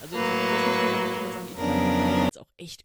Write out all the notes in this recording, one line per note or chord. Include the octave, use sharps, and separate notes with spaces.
A2 F#3 A#3 B4
F2 C#3 F#3 B3 D4 A#4